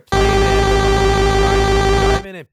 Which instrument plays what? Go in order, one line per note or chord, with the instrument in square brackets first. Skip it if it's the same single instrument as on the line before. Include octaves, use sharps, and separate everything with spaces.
[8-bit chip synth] G#1 G4